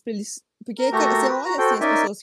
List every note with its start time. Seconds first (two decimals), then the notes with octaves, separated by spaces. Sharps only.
0.78 A#4
0.92 A3 F#4 G4 A4 A#4 A#5
1.28 B4
1.45 F#4 A#5
1.58 F#4 A4 C5 G5
1.81 C#4 D#4 A#4 D5 E5 G#5